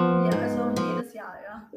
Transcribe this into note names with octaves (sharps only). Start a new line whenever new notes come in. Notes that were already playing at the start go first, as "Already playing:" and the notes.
Already playing: F3 B3
G#2
F3